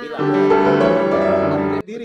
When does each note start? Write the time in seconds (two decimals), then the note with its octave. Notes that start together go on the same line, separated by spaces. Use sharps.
0.18 D3 G4
0.34 G3
0.50 D2 A4
0.65 D2 B4
0.81 E3 C#5
0.96 G3
1.11 F#2 D5
1.22 E5
1.27 F#2
1.43 D3
1.58 G3